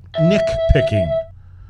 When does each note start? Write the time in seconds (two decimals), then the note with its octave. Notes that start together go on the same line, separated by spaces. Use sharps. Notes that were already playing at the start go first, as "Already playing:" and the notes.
0.15 E5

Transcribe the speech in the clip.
nitpicking